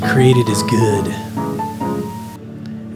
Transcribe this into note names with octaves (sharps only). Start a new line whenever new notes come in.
A2 E3 G#3 F#5
G5
B5
A2 E3 G#3 B5
B5
B5
A5
C#3 E3 G#3 A5
C#3 E3 G#3 A#5
A5
C#3 F3 G#3 A#5